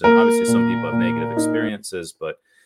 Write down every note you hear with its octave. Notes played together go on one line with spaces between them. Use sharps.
A#3 A#4
A#2
A#2
D#4